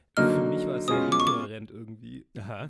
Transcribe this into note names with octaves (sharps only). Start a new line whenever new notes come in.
D3 F#3 A#3 D#4 F6
B2 G#3 C#4 F4 D#6
D6
C#6
D6